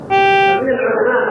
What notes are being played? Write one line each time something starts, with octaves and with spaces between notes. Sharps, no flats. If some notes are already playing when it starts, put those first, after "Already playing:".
G4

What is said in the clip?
فمن العلماء